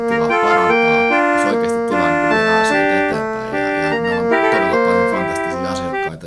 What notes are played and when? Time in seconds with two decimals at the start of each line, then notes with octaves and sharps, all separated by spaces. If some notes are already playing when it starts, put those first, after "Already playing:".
Already playing: A#3
0.10 A#4
0.29 F4 A4 G5
0.49 F5
0.69 A#3 G5
1.10 D4 F4
1.50 A#3
1.90 D4 F4
2.30 A3 A5
2.70 D4 G4
3.11 A3
3.51 D4 G4
3.84 A5
3.91 A#3 A#5
4.04 A#5
4.11 A5
4.31 E4 G4 A#4
4.43 A4
4.52 A#4
4.72 A#3 C5
5.12 E4 G4
5.51 C4
5.92 G4